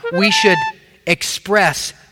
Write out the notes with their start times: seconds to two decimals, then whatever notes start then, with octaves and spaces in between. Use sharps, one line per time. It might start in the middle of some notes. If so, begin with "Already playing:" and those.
0.04 A#4
0.12 C5
0.21 E5
0.30 A5